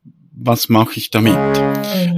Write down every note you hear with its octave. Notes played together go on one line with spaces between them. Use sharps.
C#3 G#3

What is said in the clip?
was mache ich damit? Mhm.